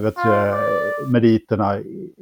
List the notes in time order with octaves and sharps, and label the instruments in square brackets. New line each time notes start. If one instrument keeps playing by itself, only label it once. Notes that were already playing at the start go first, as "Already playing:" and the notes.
[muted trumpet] F4
D5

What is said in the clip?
vet du, meriterna